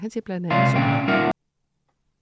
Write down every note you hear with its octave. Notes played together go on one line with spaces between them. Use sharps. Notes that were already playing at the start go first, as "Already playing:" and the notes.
C3 G#3 C#5 D5 F5 C6
A#2 D3 C#4 G5
G3 D#4 F4 A#4 E5 F#5